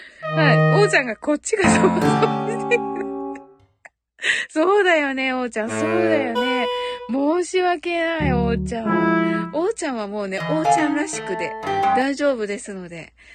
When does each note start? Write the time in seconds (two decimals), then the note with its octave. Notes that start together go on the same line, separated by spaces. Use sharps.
0.24 D#3 D#5
1.64 F2 A3
2.02 D3 C#4 G4
5.68 A2
6.35 B4
8.20 D2 F#3
8.86 F3 G#3 E4
10.38 E3 D#5
10.64 C3 A4 F5 G#5
10.78 D#4
11.13 A3
11.63 G2 G4
11.82 F#2 G#3 G5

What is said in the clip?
う。はい。おーちゃんがこっちがそわそわ。そうだよね、おーちゃん。そうだよね。申し訳ない、おーちゃん。おーちゃんはもうね、おーちゃんらしくで大丈夫ですので。